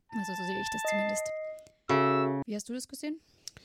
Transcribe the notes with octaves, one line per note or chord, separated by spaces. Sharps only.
A5
D#5 C7
C#3 F#4 A4 E5 E6